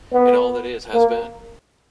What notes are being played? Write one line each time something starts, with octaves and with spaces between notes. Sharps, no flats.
B3
A#3